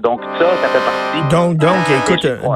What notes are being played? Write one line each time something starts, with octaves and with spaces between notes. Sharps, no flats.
D2 G3 C4 D4 C5 D#5
D4 D#4 B4 D#5 E5 G#5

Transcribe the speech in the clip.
Donc, ça, ça fait partie. Donc, donc, écoute,